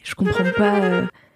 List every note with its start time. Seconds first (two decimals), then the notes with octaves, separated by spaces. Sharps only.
0.25 G#4
0.34 A#4
0.44 C5
0.53 A#4
0.62 G#4
0.72 G4
0.81 G#4
0.90 A#4